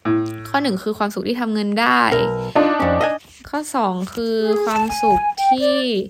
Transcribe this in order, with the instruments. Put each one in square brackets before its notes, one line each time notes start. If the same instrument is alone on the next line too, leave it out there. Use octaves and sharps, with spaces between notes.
[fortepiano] A2
[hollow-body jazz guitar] B1 A#4
[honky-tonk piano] D4 D#4 [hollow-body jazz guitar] F4
[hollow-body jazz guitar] F2 C#4
D#5 E5 G#5
[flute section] G#4
A5
G#5
G5
D5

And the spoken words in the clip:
ข้อหนึ่งคือความสุขที่ทำเงินได้ข้อสองคือความสุขที่